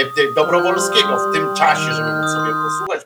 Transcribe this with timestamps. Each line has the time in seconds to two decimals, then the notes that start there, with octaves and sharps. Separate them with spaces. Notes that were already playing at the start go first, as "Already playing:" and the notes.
Already playing: D#6
0.43 F3 F6
0.59 G6
0.76 G3 C6
0.92 D#6
1.08 G3
1.74 D#3 F6
1.91 G6
2.07 F6
2.23 D#6
2.39 C6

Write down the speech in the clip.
Dobrowolskiego w tym czasie, żeby żeby móc sobie posłuchać,